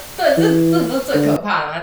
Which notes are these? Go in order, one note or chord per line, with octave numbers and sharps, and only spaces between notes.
E3
D3